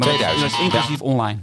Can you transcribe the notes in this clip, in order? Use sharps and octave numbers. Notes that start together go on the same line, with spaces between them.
A2
A2
A#2
A#2